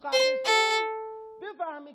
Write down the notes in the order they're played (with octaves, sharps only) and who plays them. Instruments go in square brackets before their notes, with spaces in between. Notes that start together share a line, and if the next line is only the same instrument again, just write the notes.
[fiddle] C5
A4